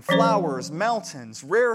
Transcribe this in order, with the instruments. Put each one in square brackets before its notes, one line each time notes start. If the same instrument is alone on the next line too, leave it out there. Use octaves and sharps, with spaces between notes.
[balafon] E3 F#3 C#4 C5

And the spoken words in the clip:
flowers, mountains, rare